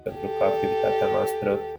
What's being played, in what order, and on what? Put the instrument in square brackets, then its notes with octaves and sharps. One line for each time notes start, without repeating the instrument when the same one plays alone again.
[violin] G4 A4